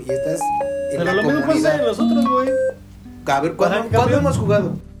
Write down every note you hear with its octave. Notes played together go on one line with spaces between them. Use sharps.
C#5
G#5
C#5
A6
G#6
D#4
D5
A#3
C#6
C5
G2 C3
G#2 B2 F#3 C4
F2 E3
F2 A2 C3 F#3
A#2 E3
D3 F#3 A3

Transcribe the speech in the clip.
Y estás en Pero la lo mismo puede ser comunidad. en los otros, güey. A ver, ¿cuándo, Ajá, en ¿cuándo cambio- hemos jugado?